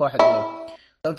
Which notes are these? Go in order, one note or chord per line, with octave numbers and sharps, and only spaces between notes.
E4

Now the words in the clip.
واحد ال